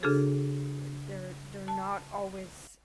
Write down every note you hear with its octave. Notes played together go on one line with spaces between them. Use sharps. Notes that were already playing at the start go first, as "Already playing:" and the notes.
C#3 D4 F#4 G#4 A4
A5